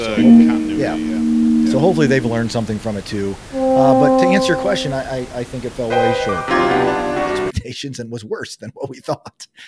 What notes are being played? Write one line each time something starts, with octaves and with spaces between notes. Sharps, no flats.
A#3 D#4
C4
B4 C5 D#5 G5
D6 F#6
C3 F#3 D#4 F4 G#6
B3 D4 G4 F#5
D4
C2 F#4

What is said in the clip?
the so hopefully, continuity. yeah. Yeah. Yeah. so hopefully they've learned something from it too. Uh, but to answer your question, I, I I think it fell way short of our expectations and was worse than what we thought.